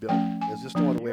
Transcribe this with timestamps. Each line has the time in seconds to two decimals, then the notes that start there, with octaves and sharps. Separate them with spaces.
0.09 F3 A3 C#4 G5
0.41 G#5
0.75 F3 A#3 D4